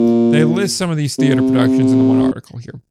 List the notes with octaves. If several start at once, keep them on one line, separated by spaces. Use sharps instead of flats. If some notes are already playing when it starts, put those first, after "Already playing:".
Already playing: A#2
C3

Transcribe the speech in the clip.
they list some of these theater productions in the one article here.